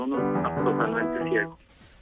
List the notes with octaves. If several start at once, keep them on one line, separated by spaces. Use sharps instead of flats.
D3 G3 B3
E2
D3 G3 B3
E3
B3 E4
E3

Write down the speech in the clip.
uno totalmente ciego.